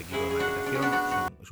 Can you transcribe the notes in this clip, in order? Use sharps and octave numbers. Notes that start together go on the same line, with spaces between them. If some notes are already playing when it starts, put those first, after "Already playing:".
C#3 G#3 E4 G#4
G#4
D4 F#4
D4
C#4
B3 D4
D4 F#4
F#4